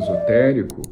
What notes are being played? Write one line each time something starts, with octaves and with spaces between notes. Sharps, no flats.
E5
D#5
D5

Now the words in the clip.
esotérico